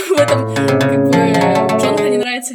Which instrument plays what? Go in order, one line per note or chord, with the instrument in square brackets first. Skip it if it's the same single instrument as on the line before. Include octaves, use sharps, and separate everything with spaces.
[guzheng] A#2
A2
C#3
C3
C#3
F3
F3
F#3
A3
A3
G#3
G#3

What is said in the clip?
в этом, как бы, Джонатан не нравится